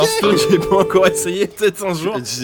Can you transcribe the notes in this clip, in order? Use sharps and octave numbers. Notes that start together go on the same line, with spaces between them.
G1 A4 C#5 D5 D6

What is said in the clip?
Hearthstone, j'ai pas encore essayé, peut-être un jour.